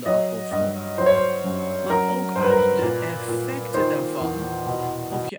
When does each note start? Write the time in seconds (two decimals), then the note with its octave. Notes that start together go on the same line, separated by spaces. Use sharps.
0.06 F#3 D#5
0.52 G2 D#5
0.98 F#3 C5
1.06 C#5
1.15 C5
1.44 F#2
1.90 F#3 A#4
2.36 G2 C5
2.43 B4
2.50 A#4
2.57 B4
2.82 A#2
3.28 A#2
3.74 D#3 C5
4.20 E2
4.66 B2
5.12 B2